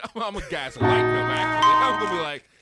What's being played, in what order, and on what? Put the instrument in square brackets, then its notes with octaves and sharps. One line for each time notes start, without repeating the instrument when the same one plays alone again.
[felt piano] A#1 F#4 A5 [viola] D#4
[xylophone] C6